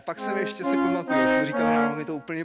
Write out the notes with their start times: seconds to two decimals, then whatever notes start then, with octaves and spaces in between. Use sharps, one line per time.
0.17 G#3 C4
0.63 C#4 F4
1.08 C4 D#4
1.53 A#3 C#4